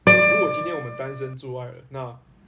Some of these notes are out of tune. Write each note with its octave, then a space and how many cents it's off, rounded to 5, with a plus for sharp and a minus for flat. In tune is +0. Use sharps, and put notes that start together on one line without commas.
D5 +25